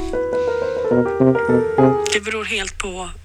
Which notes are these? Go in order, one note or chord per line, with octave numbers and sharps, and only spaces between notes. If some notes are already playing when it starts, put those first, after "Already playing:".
Already playing: E4 F#4
B4
B4
A#4
C5
B4
A4
B2 A#4
G4
C3
A#4
B2 A4
C3 G#4